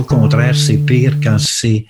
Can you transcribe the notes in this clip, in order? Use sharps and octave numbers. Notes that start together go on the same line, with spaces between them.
D3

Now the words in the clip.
Au contraire, c'est pire quand c'est